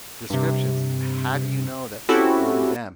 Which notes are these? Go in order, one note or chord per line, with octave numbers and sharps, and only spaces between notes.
G2 C3
C4 C#4 E4 F#4 G4 A4